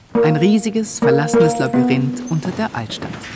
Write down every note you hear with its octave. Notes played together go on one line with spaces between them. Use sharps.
A#3
A#3
A#3
B3